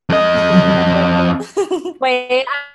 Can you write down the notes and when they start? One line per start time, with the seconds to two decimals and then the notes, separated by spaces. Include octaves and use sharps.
0.10 F2 D#5